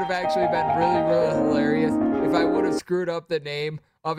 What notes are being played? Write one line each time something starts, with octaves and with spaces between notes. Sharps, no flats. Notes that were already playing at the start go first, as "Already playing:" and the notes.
Already playing: G5 A#5
D#5 G5
F5 G#5
G5 A#5
F5 G#5
G5 A#5
D#5 G5
C5 D#5
A#4 C#5
F4
C4 D#4
A#3 C#4
A#3 C#4
D#4
C#4 F4
G#4
D#4 G4
F4 G#4
G4 A#4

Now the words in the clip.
have actually been really, really hilarious if I would have screwed up the name of